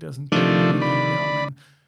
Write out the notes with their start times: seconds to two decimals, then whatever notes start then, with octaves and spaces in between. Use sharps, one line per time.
0.32 C3 D#3 F3 A3 D4
0.82 D5 B5